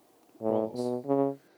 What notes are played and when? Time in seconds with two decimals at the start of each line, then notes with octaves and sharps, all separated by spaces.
0.42 A2
0.74 B2
1.06 C#3